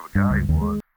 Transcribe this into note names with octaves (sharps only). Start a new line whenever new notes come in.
G2
C#2
D#2
G#3